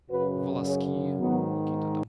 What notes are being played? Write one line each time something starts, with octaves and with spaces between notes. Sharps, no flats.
F#2 C#3 F#4 B4
G#4 C#5
G#2 D#3 F#3 B3